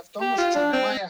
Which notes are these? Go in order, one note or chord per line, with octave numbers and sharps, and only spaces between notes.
G4
F4
D4
C4